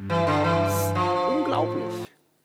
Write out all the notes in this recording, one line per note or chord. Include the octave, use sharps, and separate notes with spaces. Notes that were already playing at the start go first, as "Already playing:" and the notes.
Already playing: G2
E3
D3
E3
F3
A2